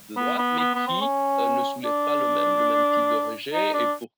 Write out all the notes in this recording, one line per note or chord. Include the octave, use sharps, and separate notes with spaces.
B3
B3
B3
B3
C4
C#4
D4
D#4
D4